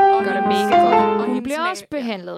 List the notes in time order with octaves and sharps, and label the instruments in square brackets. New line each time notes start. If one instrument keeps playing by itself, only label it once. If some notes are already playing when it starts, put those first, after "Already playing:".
Already playing: [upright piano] G4 G5
G#3
G#3
G#3 F4 F5
A4 A5
G#3